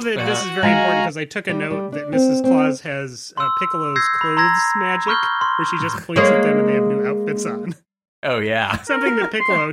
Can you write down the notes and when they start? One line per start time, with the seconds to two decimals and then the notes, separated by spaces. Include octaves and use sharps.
0.20 F#4
0.63 G#3 F5 G#5 A#5
1.49 G3
1.71 G3
1.92 D4
2.13 C4
2.44 C4
3.37 C6 E6
3.96 E6 G6 G#6 A#6 C7
4.21 B5
4.37 A#5 C6 E6 G#6 A#6
5.07 B5 C#6 F6 G6 G7
5.41 C6
6.16 G#3 A#3 C#5
8.89 A#4
9.40 C6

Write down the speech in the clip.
that this Uh, is very important because I took a note that Mrs. Claus has uh, Piccolo's clothes magic, where she just points at them and they have new outfits on. Oh yeah, Something that Piccolo